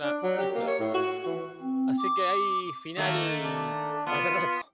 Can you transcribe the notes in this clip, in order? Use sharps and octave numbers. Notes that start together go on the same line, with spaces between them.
D4
F#3
G4
A#3
C#5
A2
F#4
E3
C4
D6
D#3 A3 A#3
D4
B3 F4